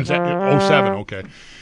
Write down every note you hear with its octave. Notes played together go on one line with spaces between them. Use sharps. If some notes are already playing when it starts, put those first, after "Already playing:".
F3
G3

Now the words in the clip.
afternoons? Oh seven, okay.